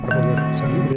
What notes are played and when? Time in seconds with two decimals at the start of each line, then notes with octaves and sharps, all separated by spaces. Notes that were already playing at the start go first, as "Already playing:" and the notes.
Already playing: A2 A3 C4 F#4
0.11 D#3
0.37 D#3
0.63 C#3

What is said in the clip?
para poder ser libre.